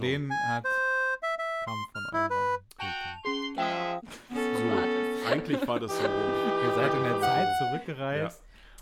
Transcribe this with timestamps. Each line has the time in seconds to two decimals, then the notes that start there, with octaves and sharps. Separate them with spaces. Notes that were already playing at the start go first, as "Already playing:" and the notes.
0.30 G#5
0.65 C5
1.23 E5
1.39 E5
1.67 C6
1.95 F6
2.13 E4
2.30 B4
2.80 F#4 G5 A5 F7
3.25 C#4 G#4 C6
3.58 F3 G#3 E5 F5 G5 D#6
4.30 B3 C#4 A4
5.88 E3 D#4 G4
7.22 F#5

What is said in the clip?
denen hat, kam von eurem Bildband. Genau. So, So, war das. eigentlich war das so rum. Ihr seid in der Eigentlich war das Zeit so zurückgereist